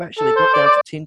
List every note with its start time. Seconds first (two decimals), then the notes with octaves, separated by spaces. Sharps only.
0.19 A4
0.36 C5
0.54 D5
0.66 D5